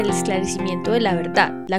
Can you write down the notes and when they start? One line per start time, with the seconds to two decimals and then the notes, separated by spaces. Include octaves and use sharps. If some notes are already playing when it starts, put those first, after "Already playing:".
Already playing: C3 C4 A#4
0.08 F3 G4
0.34 F3
0.59 F3 C5
0.84 F3 F5
1.09 F3 F5
1.34 C3 G5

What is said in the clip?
el esclarecimiento de la verdad, la